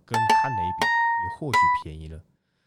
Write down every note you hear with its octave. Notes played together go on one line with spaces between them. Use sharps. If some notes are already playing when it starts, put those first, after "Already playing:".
A5
A5
A#5
B5